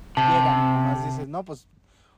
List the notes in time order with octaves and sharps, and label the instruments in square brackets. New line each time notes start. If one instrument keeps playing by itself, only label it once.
[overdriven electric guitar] C3 [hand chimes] A5